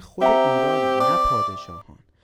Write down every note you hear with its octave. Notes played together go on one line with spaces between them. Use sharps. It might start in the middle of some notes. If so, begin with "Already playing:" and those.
C4 G4 E5 F#5 A#5
D5